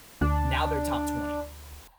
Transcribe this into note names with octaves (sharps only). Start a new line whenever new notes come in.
D2 D4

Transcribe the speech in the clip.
Now they're top 20.